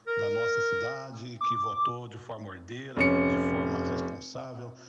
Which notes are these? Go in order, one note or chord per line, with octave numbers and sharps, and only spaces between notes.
A#4
D6
F1 C#4 C#7